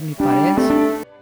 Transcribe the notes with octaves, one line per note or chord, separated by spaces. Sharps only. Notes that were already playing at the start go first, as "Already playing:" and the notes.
G3 D4
A3 C4
D4